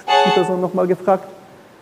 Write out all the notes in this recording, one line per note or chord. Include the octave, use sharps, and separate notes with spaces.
G#4 C#5 F#5 A5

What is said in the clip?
die Person nochmal gefragt,